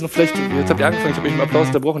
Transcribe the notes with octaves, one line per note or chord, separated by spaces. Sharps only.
D#4
G3
F#2
G#2
A3
E2
D#3
C3